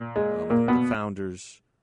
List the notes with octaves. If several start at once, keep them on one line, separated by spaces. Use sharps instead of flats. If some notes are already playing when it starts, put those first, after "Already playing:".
Already playing: A#2
G#3
A#2 A#3
B2 B3